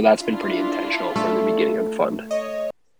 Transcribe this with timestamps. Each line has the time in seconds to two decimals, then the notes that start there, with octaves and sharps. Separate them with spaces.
0.17 D4 E4 F4
1.16 A3 A4
2.31 C#5 D#5